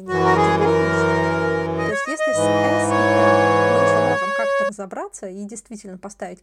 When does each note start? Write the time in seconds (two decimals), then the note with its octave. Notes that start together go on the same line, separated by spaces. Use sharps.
0.09 F#2 E3 F#4
0.25 A#4
0.36 G#4
0.60 G#4
0.65 A#4
1.78 D#5
1.92 C#5
2.06 D#5
2.20 D#5
2.33 G#2 E3
2.90 C#5